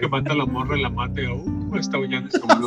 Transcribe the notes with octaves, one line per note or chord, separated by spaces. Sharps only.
C#3
D#2 D#3 B3 C4
B1 F#2
A1 F#2 D4
G3 C4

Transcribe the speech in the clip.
que mata a la morra y la mata y uh, está huyendo y se vuelve